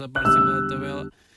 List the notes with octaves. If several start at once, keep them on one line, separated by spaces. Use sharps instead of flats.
F#6
E2 D3 G3 E6